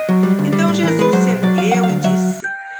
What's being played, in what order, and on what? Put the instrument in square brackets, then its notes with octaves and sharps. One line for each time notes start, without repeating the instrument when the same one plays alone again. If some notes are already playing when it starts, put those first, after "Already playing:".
Already playing: [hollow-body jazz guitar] D#5
F#3
G3
D2
G3
A2
E3 A#4
G#3 B4
F#3 C5
B1
F#3 D5
F2 F5
F#3 F#5
F5
D2
F#3 E5